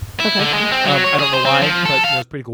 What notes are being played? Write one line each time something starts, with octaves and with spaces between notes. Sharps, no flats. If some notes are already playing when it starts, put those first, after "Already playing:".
E4
D3
G#3
C4
F#3
C#5
G#4
C5
C4
F3
A4
F5